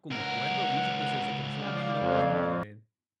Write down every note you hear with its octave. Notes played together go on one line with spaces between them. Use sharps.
C#2 A#4 F#5
D5 F5
F2